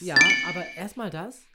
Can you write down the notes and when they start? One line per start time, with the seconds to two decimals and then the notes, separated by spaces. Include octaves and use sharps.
0.16 A6
0.21 D7
0.26 F#7
0.30 C#7